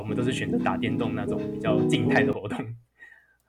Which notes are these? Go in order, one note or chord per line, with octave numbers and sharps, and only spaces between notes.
F#2 D#3 G#3 C#4
C#2 B2 F#3 B3 E4
D#2 C#3 E3 B3
C#3 G#3 D#4 A4
D#3 F#3 B3 F#4
E2 C#3 G#3 C#4 G#4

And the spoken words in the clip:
我们都是选择打电动那种比较静态的活动。